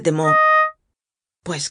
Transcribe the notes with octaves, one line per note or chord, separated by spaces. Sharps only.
D#5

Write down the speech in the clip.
de meaux pues